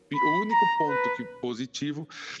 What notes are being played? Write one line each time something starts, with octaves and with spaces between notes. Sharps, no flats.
B5
A#5
B4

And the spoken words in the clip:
o único ponto que positivo